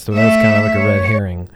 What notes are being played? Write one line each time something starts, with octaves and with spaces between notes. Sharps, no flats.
A3 E5
C#5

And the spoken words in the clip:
So that was kind of like a red herring.